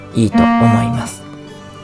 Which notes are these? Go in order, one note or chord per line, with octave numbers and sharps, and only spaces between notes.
A#3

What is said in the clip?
いいと思います